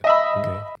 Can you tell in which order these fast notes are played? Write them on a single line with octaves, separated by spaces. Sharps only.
D#5 E5 B5